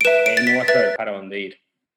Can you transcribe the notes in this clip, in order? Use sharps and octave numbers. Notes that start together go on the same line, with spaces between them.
D7
B4 E5 E7
D7
A6
B6
B4 E5 A6